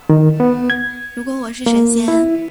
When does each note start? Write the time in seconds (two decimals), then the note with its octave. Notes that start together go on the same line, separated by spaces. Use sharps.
0.10 D#3
0.40 B3
0.70 G#6
1.66 A#3
2.08 E4